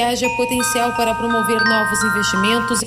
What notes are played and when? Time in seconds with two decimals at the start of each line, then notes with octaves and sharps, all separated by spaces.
0.24 A#5 D#7
0.59 D#6 G6
0.96 A#5
1.30 D#6 G6
1.59 G6
1.66 C6 A#6
2.01 F6
2.36 C6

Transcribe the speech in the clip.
haja potencial para promover novos investimentos